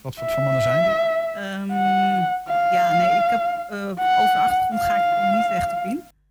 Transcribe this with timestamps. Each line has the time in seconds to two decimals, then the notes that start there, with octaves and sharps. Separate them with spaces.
0.21 E5
1.73 F#5
2.49 F5
4.00 F#5
4.75 F5